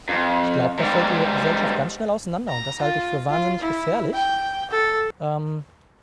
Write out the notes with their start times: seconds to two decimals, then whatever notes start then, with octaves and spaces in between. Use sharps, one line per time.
0.09 F2
0.79 G#2 G3
2.49 A#5
2.82 F4
3.30 F4
3.61 E4
4.14 G5
4.71 A4